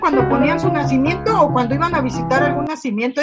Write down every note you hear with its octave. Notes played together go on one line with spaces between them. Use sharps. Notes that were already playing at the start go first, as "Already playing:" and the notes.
G4
C#2 F#4
C#4
E3 D4
E4
C#3 F4
C#2
C#2
E3
C#3
C#2
C2
E3
C3 F4